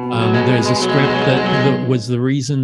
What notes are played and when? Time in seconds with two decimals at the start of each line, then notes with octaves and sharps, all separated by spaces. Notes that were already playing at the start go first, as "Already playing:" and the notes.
Already playing: B2
0.13 B1
0.21 F#3
0.34 B2 G#3
0.50 G#3
0.55 B2
0.66 G#3
0.76 B2
0.82 F#3
0.89 G#3
0.97 B1 F#3
1.05 G#3
1.14 F#3
1.19 B1 G#3
1.29 F#3
1.37 B1 G#3
1.46 F#3
1.53 G#3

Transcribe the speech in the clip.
Um, there's a script that the, was the reason